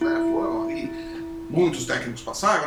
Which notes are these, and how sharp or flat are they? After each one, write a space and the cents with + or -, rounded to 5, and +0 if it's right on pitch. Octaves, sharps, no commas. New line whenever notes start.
E4 +10
E4 +0